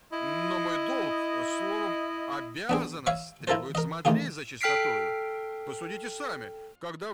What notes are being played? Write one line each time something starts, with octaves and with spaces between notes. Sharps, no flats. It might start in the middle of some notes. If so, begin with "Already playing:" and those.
E4 D#5
B3 D4 G#4
C#5 E5 F5 B5 C#6
E4 F4 A4 A#4 C5
A#4 D#5
D#3 A3 A#3 F4 G#4
A4 G5 F6 B6 C7 D7